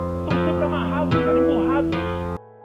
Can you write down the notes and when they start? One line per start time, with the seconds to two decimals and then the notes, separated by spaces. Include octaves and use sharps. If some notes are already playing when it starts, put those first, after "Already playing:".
Already playing: F2 F3
0.30 F2 F3
1.11 E2 E3
1.92 F2 F3